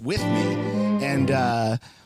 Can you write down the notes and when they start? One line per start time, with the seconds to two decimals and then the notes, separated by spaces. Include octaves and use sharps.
0.17 A2 F3 D4 G4 B4
0.71 G#3 C5
1.13 G2 B2 E3 F4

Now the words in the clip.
with me, and uh,